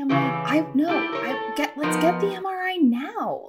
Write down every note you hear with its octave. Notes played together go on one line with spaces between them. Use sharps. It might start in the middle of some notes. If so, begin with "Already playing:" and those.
C#3 E3 G4
A3 E4 G4
A#4 C#5
A4
F3 B3 D#4 A#4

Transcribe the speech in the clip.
I'm like, I know, I get, let's get the MRI now.